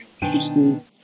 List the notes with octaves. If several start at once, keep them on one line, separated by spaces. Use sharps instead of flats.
B2 D#3 D4 C5 G5 G#5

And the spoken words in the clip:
Juste